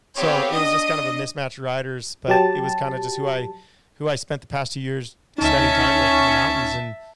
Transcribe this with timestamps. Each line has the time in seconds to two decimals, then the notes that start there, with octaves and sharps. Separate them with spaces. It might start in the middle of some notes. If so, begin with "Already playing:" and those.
0.16 B3 C4 G4 C#5 F5
0.52 D4 D#5 D#6
2.28 F#3 G4 A5
5.38 D2 C#4 D#4 E5 A5